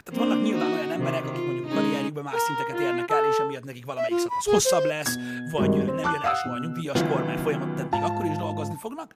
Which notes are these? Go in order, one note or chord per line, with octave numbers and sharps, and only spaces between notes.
A#3 C4 D4
D#4 F#4
C3 D#3
F4
G#3 C#4 D#4
A#4
F4
A4
E5
F4
B5
G#4
C5
B2 G#6
G#1 G2 D#3 G3 G#3 F#4
C4
A5 D6 F#6
F5 F#5 D#6 E6
B2
C#2 D#3 E3 F#3 B3 F4
G#2 F4 A5